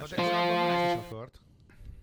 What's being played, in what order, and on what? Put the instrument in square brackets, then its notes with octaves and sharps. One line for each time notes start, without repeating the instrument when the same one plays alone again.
[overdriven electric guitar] F4 C5